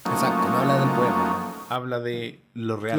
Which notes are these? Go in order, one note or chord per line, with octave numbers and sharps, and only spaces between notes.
F3 F#3 A3 A#3 C#4 D#4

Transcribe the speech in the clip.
Exacto, no habla del poema. po. Habla de lo real.